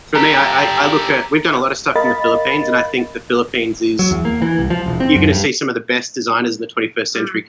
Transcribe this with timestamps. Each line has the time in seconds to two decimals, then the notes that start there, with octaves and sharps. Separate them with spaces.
0.16 G4 A4 A#5
1.96 A#4 D#5 F5 B5 A6
3.99 F#3
4.11 E2
4.25 A#3
4.42 E3
4.59 C2
4.70 F3
4.86 E1
5.00 C4
5.16 F#2
5.32 G2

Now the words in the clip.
for me, I, I look at, we've done a lot of stuff in the Philippines, and I think the Philippines is, you're going to see some of the best designers in the 21st century mm.